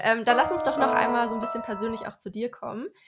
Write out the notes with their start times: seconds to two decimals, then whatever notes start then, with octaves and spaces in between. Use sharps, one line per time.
0.28 D#4 D5 F5 F#5
0.77 A3 B3 E5
1.06 A#5 B5
1.43 E5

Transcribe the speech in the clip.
Ähm, dann lass uns doch noch einmal so ein bisschen persönlich auch zu dir kommen.